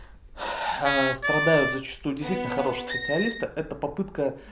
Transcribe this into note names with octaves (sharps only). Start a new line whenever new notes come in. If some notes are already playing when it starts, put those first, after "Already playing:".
C#4
D5
B3
A#6